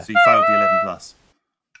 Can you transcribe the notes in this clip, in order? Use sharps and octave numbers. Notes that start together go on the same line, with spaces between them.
F5
E5
D#5
E5